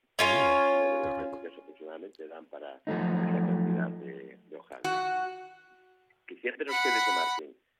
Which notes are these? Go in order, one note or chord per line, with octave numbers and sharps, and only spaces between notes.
C#4 F4 C#5
F3 F#3 A3 D#4
F#4
F#5 B5